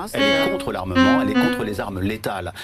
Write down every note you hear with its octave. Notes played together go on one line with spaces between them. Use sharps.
C#4
C4
B3